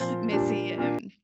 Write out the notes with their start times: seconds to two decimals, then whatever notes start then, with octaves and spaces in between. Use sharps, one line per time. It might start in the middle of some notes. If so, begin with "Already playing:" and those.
Already playing: A#2 F3 C4 C5
0.31 A#2 G3 D4
0.78 A#2 A#3 D4